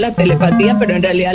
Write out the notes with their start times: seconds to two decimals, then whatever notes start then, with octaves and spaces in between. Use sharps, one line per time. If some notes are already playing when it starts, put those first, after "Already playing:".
0.18 F3
0.29 D3
0.40 F3
0.52 A#3
0.63 G#3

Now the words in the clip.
la telepatía, pero en realidad